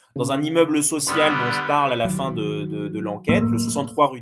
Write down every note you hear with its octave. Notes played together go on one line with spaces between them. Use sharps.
C#3
D3 G3 B3 C6 D#6 F6
D#3 F#3
A2 E3 F#3 A3 A#3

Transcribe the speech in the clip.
dans un immeuble social dont je parle à la fin de, l'enquête, le 63 rue